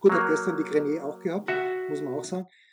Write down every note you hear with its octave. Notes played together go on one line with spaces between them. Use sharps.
F#3 A#3
F#4 E5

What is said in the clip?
Gut, hat gestern die Grenier auch gehabt, muss man auch sagen.